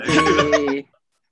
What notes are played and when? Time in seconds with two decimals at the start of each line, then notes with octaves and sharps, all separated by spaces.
0.08 E2 C#6
0.18 C#6